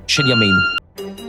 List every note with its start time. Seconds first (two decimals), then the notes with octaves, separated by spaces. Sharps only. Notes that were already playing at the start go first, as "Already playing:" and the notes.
0.18 F6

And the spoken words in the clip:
של ימינו.